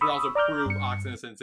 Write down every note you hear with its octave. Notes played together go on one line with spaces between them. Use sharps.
B5 C#6 D#6 E6
D5 A#5 D6 F6 G6
G2 C#7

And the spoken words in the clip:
would also prove Ox innocence